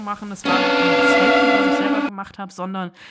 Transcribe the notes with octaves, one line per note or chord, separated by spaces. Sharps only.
B3 C#4 D4 F5